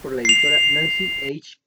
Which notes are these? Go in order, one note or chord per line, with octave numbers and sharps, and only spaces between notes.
C7 F7